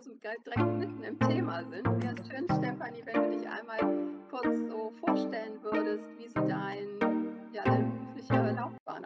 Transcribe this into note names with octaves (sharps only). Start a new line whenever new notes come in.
A2 A3 D4 F4
A#2 A3 C4
A2 F3 A#3
C3 D#3 G3
A3 D4 F4 A#4 D5
G3 D4 F4 A4 D5
A#3 D#4 A#4
G3 C4 D#4 A4 D5
A3 D#4 A#4 D#5
C3 D#3 G3 C4 D#4
G3 A#3 D#4 A#4
A#2 A3 C4 G4
A#2 A3 C4 G4